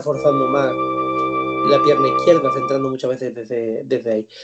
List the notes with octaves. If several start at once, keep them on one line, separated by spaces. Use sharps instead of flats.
C2 D6